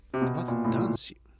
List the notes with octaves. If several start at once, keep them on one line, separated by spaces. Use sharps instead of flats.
C3
B2
A#2
A2
A#2